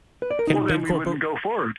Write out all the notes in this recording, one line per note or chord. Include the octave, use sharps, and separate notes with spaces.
B4
D5
A#4
D#4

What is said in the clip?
can well, then we corpor- wouldn't go forward.